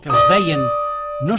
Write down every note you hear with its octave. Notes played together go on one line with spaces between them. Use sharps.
D5 D#6